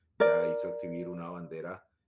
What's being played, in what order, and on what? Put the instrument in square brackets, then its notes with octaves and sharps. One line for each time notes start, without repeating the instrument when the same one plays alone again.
[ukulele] A#4 D5